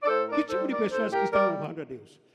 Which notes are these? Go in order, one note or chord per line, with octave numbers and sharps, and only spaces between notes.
D5
A2 A4 C5
A#4 D5
G3 A4 C5
A#4 D5
A2 A4 C5
G4 A#4
G3 A#4 D5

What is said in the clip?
Que tipo de pessoas que estão honrando a Deus?